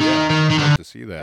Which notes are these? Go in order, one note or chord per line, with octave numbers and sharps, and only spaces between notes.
D#3
D#3
D#3
D3